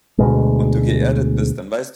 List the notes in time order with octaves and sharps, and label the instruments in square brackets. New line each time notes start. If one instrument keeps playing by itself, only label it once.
[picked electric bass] D2 B2 G#3